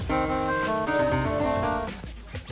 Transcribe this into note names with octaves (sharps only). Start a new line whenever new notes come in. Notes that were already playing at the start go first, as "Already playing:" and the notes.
D#3 C4
C4
C5
A3
D3 D#4
C3
D#4
C3
D3 A3
D4
A3 C4
A#3 D4